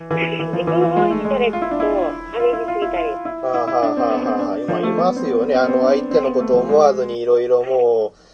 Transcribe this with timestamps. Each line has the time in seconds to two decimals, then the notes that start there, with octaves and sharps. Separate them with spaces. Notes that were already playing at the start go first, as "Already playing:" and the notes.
Already playing: E3
0.11 E3
0.40 E3
0.53 F3
0.67 E3
0.81 E3
0.96 G#3
1.10 A3
1.25 G#3
1.53 F4
1.62 E4
1.71 D4
1.80 E4
2.40 F4
2.53 E4
2.68 F4
2.82 E4
2.96 F4
3.25 E4
3.54 E4
3.68 E4
3.83 D4
3.97 C4
4.10 B3
4.26 C4
4.39 D4
4.68 F3
4.83 A3
4.98 B3
5.16 C4
5.25 B3
5.55 C4
5.63 B3
5.68 C4
5.82 D4
6.11 C4
6.26 B3
6.40 A3
6.54 F3
6.69 G#3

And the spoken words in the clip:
自分を大いにされ、こう、激しすぎたり。はあ、はあはあはあ、今いますよね。あの、相手のことを思わずにいろいろも